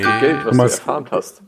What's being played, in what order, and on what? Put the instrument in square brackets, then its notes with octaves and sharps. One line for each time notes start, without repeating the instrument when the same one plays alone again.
[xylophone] G5 D6 F#6 G6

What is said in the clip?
für Geld, was Du du meinst- erfarmt hast.